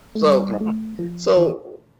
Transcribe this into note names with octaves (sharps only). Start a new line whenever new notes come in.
A3
G3
A3
F3
E3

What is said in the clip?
So so